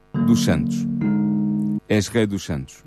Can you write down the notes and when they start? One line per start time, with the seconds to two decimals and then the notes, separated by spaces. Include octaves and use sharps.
0.14 D3 F#3 A#3
1.01 D3 G#3 D#4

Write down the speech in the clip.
dos Santos. És Rei dos Santos.